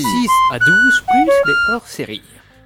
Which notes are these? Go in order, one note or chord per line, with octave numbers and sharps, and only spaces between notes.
B5
C6
F#6
F#5
C#5
F6